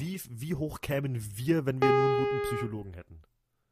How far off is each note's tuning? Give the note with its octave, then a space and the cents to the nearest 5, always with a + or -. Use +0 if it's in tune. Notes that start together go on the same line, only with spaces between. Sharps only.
G#4 -25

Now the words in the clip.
wie, wie hoch kämen wir, wenn wir nun einen guten Psychologen hätten?